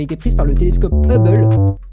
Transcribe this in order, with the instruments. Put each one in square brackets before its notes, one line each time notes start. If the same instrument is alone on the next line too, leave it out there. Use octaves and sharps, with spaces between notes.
[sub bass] F1
D2
A2
G2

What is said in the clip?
a été prise par le télescope Hubble